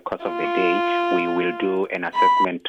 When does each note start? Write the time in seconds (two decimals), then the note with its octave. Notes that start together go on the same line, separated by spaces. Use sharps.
0.25 F4
2.14 B5